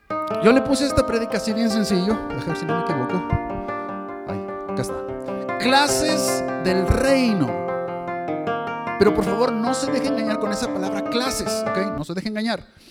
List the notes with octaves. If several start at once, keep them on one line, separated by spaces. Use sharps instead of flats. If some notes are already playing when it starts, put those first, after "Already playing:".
D#4
A3
C4
A3
D#4
A3
C4
A3
G4
A#3
D4
A#4
G4
A#3
D4
A#4
F4
G3
D4
G3
F4
G3
D4
G3
C4
C3
G3
F4
C4
C3
G3
F4
G4
F3
C4
F3
G4
F3
C4
F3
F4
D#3
A#3
A#4
F4
D#3
A#3
A#4
C4
D3
A3
D#4
C4
D3
A3
D#4
A4
A3
D4